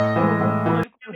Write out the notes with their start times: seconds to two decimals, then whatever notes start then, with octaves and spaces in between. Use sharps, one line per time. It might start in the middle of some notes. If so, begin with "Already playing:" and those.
Already playing: A2 D#5
0.16 E3 G#3
0.41 A2
0.66 E3